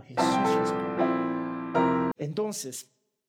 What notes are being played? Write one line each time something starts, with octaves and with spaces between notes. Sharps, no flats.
C2 A#2 F3 C4 E4 A5
G5
A4 A5
A#2 F3 C4 E4
F2 C3 F3 C4 E4 A#4 A#5